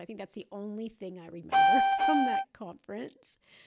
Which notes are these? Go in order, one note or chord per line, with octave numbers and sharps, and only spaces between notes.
G5
G5